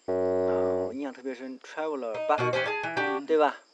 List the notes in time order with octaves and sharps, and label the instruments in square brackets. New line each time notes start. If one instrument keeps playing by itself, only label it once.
[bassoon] F#2
[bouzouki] D#4
B2 D#3 F#4
E3 C#4 G4 C5
G#4 G#5 A5
E3
D4 F#4 G4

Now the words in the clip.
啊，我印象特别深，Traveler 八，嗯，对吧？